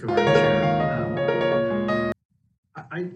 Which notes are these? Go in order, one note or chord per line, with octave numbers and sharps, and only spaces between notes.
G#2 F4
A#4
D#3 A#3 A#4 C#5
G#2 C#5
D#3 A#3 F5
C#3 D#5
F3 A#3
C#3 C#5
A#4
F3 A#3
C#5
A#2 C#5
G#3
A#2 D#5